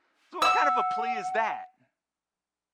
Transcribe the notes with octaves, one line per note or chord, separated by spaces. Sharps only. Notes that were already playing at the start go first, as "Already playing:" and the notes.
F#5 E6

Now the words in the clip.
So, what kind of a plea is that?